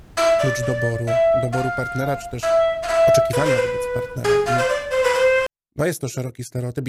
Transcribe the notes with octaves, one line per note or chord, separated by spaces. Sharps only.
E5
D5
D5
E5
F5
E5
F5
E5
B4
C5
B4
G#4
F5
C5
D5
C5
B4
C5